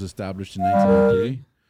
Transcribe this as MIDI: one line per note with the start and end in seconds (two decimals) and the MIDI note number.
0.60 0.85 77
0.72 1.08 55
0.87 1.23 70